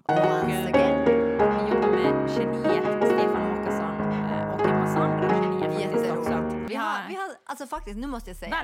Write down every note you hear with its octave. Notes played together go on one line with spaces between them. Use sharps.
D#3 F#5
D#5
F#4 F#5
D#2
D#2 C#4 C#5
A#3 A#4
C#2 G#3 G#4
A#3 F#4
G#4
F#4
C#3 D#4
A#3
D#4
G#3 F#4
G#3 G#4
G#3 A#3 A#4
F#4
G#3 G#4
C#2
C#2
G#1
G#2
G#4
G#1 F#4
D#3
F#4
F#3 G#3 G#4
D#3
A#3
D#2